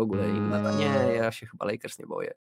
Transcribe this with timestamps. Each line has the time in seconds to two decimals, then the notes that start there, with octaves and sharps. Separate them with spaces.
0.13 G#2
0.50 D#5
0.63 C#5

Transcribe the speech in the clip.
ogóle inna ta. Nie, ja się chyba Lakers nie boję.